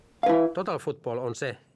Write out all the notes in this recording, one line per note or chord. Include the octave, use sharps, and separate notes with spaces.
E4 B4 F5